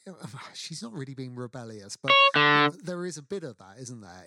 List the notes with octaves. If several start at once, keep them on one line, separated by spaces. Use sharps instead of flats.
C#5
D3